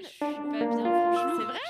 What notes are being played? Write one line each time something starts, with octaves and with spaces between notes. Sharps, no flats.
D4
A#3
F4
E6